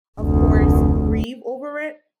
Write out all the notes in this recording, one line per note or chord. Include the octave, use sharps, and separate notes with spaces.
F1 D2